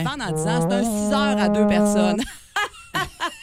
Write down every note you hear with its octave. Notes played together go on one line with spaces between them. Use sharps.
D#3
E3
G3
A#3
G#3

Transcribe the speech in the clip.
Ils vendent en disant, c'est un 6 heures à deux personnes.